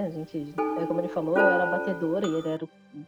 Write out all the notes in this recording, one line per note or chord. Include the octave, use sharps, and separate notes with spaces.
D#4 A4 G#5
C#4 F4 A4 C5 D5 A5
D#6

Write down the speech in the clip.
A gente, é como ele falou, eu era batedora e ele era o,